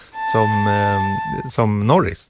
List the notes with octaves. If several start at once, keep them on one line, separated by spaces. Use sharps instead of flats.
A5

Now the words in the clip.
som, eh, som Norris.